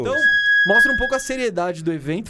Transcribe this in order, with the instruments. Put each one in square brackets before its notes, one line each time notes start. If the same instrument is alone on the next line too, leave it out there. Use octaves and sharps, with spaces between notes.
[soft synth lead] G#6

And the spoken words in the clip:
Então, mostra um pouco a seriedade do evento.